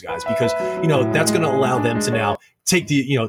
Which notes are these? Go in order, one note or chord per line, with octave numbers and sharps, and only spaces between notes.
B4
E5
B4
F#3
F#3
A2
G#3
G#3
G#4
G#3
D4
G#3
C#5